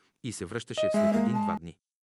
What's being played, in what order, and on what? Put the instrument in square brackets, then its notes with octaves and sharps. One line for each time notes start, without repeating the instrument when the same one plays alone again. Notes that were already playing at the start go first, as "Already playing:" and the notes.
[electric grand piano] D#5
[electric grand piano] G#3 [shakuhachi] E5
[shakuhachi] A#3
A5